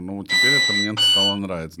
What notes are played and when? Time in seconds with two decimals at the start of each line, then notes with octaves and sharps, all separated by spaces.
0.31 B6
0.98 F#6